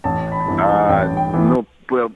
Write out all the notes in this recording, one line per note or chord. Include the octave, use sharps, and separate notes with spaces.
A1 A5
B5
G2 E3 B3
A5
A1 G5
G5
E3 B3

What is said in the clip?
А, ну,